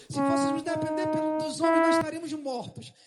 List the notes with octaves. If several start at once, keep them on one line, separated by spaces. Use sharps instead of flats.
C#4
D#4
E4